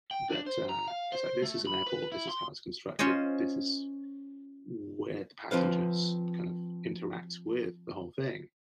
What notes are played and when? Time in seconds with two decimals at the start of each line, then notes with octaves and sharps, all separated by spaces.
0.11 G5
0.30 D4
0.46 C5
0.69 A#5
0.88 F5
1.12 C5
1.42 A3
1.67 B5
1.87 B4
2.12 E4
2.29 C6
2.99 C#4 F4 C5 C#5 D#5
5.51 F3 C4 B4 F5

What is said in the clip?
that uh, it's like this is an airport, this is how it's constructed, this is where the passengers kind of interacts with the whole thing.